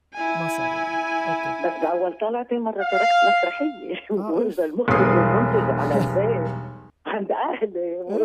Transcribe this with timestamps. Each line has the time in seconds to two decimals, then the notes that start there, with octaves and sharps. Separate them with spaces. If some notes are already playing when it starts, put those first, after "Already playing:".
0.14 E4 G#5
2.81 F5
4.88 E1 B1 G2 B4 D#6 C7